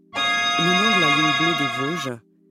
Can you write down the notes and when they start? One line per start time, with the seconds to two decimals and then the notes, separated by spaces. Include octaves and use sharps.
0.16 F5 C#6 D#6 G#6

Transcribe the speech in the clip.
le long de la ligne bleue des Vosges,